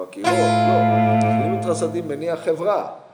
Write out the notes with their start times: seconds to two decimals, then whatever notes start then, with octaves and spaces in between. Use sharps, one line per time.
0.24 A2 E4 F4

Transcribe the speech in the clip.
הקירות? לא. גמילות חסדים מניע חברה,